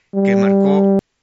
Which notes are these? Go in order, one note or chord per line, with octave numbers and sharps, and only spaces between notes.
G3